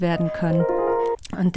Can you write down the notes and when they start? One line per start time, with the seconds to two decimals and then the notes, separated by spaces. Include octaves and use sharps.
0.13 D#5
0.50 C5
0.60 A#4
0.69 F4
0.78 G#4
0.87 A#4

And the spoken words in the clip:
werden können. Und